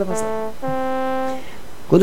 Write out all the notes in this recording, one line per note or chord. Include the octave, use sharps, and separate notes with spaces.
A3
C4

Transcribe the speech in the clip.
avançados. Quando